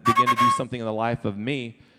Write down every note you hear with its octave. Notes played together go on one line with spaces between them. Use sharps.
D6
C#6
C#6
C#6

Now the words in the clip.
began to do something in the life of me